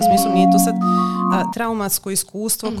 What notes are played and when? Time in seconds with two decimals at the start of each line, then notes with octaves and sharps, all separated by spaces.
0.01 F#3 F5
0.17 C#4
0.34 F#3
0.49 A#3
0.66 F#3
0.81 F4 D#6
0.97 F#3 C#6
1.13 C4 C6
1.30 A3 A#5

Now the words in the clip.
U smislu mm -hmm. nije to sad uh, traumatsko iskustvo mm -hmm.